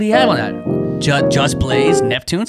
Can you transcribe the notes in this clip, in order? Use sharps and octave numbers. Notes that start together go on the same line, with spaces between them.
G2 F3 A#3 D#5
F2 C3 D#3 G3 A#3
F2 C3 D#3 G3 A#3 C#5
G1 G2 F3 C4 G#4
G4